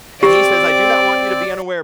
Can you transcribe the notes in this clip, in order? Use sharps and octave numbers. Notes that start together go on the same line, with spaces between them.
C4 G4 D5